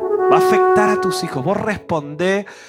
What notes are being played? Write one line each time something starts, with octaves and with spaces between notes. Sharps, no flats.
F#4
G#4
F#4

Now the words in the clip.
va a afectar a tus hijos. Vos respondés